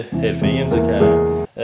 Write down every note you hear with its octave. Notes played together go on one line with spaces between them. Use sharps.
E2 C3 E3
E2 C3 E3 G#3 G#4
E2 E3 A#3 A#4
E2 E3 G#3 G#4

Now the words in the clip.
حرفه‌ای امضا کردن.